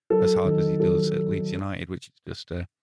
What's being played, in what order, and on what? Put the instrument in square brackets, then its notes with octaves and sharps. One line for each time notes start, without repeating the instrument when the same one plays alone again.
[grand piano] F#3 A4
D#3
F#3 A4